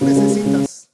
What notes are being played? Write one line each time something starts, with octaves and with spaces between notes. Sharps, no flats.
C#3
G#3
G#3
C#3